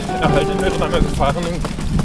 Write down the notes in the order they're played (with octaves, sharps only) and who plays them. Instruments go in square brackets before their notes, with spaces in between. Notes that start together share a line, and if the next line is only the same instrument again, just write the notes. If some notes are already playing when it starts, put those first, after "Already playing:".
Already playing: [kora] C#3
[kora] F#3 [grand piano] F#4
[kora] D3 [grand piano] G4
[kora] D3
F#3
D4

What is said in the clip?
erhaltenen, dreimal gefahrenen